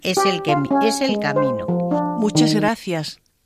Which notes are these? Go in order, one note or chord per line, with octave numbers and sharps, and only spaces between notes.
G4
F4
C#4
G#3
C5
F3
D4
D#3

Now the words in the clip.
es el, que, es el camino. Muchas gracias,